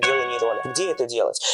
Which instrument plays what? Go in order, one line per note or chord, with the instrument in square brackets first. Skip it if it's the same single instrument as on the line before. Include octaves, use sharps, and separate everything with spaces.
[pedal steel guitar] C#5 F#5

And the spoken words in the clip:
дело нейроны. Где это делать?